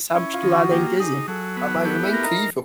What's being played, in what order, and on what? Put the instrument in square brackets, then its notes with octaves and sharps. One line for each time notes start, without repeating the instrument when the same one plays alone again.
[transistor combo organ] C#4 [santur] E4
[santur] F4
[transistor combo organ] D#3
[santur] F#4
[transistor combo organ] A#3 [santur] G4
[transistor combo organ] D#4 [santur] G#4
[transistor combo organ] F#3 [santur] A4
[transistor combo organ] B3
[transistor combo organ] G4 [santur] A4
[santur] E4
[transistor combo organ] A#4
[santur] D#4